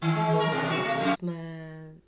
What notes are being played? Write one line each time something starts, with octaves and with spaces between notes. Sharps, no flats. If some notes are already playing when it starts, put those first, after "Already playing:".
D#3
G#3
A#4
B2
F#4
A3
F2